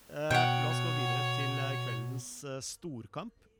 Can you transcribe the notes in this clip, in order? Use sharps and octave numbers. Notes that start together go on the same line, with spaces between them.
B2 C#5 F#5 G5